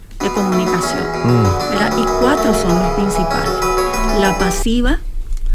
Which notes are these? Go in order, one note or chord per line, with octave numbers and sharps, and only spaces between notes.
B2 B3
B1 B3
B2 A3
F#3 B3
E2 C#4
E2
B2
F#3
D3 B3
F#3 D4
D2 C#4
F#3 B3
F#2 B3
F#3
F#2 A3
C#3
E3 B3
C#3
C#2
E3
C#2 C#4
F#3 A4
F#3 B4
B2 C#5
A1 B4
E3 A4
G2 B4
G4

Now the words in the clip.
de comunicación, mm. ¿verdad? Y cuatro son los principales la pasiva,